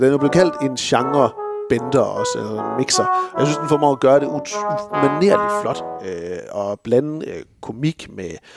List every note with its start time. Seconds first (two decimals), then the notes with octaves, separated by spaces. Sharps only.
0.16 B1 B2 F#3 D4
0.95 E2 B2 F#3 A4
1.34 G#4
1.74 E2 C#3 F#3 A4
2.13 B4
2.53 A1 A2 F#3 G#4
2.92 F#4
3.31 D2 D3 F#3 E4
4.11 F#2 C#3 F#3 D4
4.51 G#3
4.90 B1 B2 F#3 G#3
5.29 G#3
5.69 E2 B2 F#3 B3